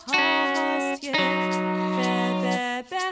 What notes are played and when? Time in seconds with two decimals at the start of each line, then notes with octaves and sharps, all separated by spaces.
0.14 C#4 F#4
1.14 F#3 D#4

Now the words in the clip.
ha hastye Be be be